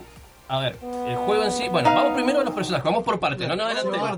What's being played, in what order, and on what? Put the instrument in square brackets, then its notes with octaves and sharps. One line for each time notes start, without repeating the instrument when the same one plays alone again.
[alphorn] B3
[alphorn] B3 [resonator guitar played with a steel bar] D#4 F5